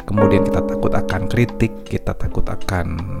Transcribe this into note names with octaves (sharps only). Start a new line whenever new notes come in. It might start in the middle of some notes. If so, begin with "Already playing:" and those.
G#3 C#4 D4 A#4 C#5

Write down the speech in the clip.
kemudian kita takut akan kritik kita takut akan